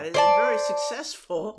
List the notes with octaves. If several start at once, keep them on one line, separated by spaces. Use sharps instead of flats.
C5 D5 A5